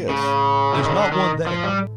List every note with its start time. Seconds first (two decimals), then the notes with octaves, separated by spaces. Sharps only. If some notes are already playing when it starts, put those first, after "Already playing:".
0.09 C#3
0.73 E3
0.84 D#3
0.95 D3
1.12 D#3
1.47 F3
1.64 G3